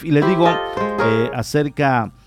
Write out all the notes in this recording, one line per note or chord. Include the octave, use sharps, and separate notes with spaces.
E4 G4 C5
F4 A4 D#5
G#3 C5
G#4 A#4 C#5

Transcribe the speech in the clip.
Y le digo eh, acerca